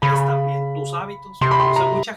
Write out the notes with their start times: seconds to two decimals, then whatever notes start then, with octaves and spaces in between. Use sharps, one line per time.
0.02 C#3 B5
1.41 C3 C6
1.51 B5
1.60 C6
1.76 A#5